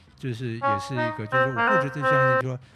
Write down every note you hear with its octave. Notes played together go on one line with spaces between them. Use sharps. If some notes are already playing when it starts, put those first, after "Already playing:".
C#4
D#4
C4
A#3
C4
C4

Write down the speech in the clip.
就是也是一个，就是我固执的相信，就是说